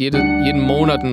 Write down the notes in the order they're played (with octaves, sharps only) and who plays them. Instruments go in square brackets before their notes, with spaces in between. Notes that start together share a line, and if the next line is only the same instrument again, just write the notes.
[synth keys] D2 G3 D4 F#5 C#7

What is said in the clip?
jede, jeden Monat einen